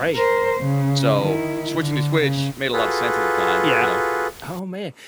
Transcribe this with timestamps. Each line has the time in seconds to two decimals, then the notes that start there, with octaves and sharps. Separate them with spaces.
0.15 A#4 C5
0.61 C#3
1.23 D#3 E4
1.78 D3
2.22 C#3
2.73 F4 F#4 G#4 A4 B4